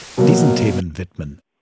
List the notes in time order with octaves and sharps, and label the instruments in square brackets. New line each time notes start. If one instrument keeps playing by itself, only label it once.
[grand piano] B2 F#3 A#3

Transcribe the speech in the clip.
diesen Themen widmen.